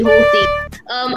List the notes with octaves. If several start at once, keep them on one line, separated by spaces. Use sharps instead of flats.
D5